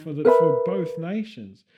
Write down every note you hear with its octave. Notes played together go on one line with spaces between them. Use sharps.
A#4 B4 E5 B5